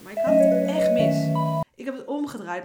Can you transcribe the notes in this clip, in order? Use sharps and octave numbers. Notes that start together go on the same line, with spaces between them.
E5
F#3 A3 C#4 D#5
C#5
B4
C#5
D#5
D#3 A3 C#4 E5
B5